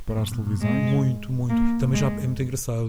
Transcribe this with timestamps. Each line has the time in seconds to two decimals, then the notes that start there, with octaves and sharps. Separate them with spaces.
0.10 G#2
0.17 F#2 A#2
0.32 G#2 B2
0.47 F#2 A#2
0.61 F#2 G#3
1.49 A#3
1.81 G#2
1.92 F#2 G#3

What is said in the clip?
Para as televisões? Muito, muito. Também já é muito engraçado.